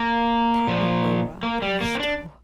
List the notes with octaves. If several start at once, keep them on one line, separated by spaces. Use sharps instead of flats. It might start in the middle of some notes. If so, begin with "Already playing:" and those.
Already playing: A#3
A#2 F3
A#3
G3
A#3
C4
D4